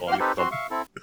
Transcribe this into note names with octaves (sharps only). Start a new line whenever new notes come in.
A#3 F5 F6
C4 D#4 G4 A4 B4 C5
C4 F#4 C6
E5 F5 C#6
C4 E4 A4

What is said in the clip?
Och, liksom.